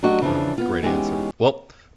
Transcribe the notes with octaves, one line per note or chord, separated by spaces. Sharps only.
F#3 A3 D4 F#4 G4 D#5
C#3 E3 F3 D4 G#4
B3 F4
E3 G#3 B3 C#4 D#4 G4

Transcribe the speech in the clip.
Um, great answer. Well,